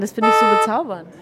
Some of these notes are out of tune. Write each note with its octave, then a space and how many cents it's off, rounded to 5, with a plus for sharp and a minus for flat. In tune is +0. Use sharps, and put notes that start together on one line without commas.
A4 +0 D#5 +0